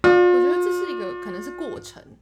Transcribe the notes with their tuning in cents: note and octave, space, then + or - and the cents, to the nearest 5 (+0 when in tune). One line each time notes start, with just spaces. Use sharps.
F4 +35 D5 +0